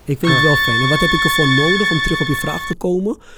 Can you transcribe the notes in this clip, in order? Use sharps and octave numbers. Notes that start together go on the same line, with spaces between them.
C#6 A6